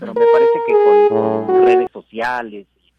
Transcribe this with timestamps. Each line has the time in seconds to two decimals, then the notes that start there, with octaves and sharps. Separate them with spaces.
0.16 A#4
0.70 G#4
1.11 A2
1.49 F#4